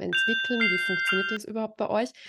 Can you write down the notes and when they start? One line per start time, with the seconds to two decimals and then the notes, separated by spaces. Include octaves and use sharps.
0.13 G6 F7
0.60 F6 C7 F7
1.07 F6 C7 F7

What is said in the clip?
entwickeln. Wie funktioniert das überhaupt bei euch?